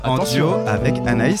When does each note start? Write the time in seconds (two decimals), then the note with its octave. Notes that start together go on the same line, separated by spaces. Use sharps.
0.21 B2 A3 A4 D5
0.51 B2 A3 B4 E5
0.82 B2 G3 B3
1.11 B2 G3 B3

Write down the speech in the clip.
en attention. duo avec Anaïs.